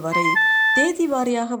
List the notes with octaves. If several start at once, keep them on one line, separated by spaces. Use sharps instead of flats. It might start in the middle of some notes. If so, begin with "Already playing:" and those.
C6
C6
A5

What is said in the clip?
வரை தேதி வாரியாக